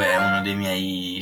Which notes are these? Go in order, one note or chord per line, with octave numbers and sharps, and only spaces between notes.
A5
C5
A#5
F5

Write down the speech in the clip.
è uno dei miei